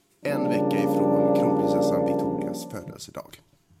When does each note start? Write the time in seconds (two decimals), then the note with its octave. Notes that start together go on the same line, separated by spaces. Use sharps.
0.25 C#3 F3 G3 A#3 D4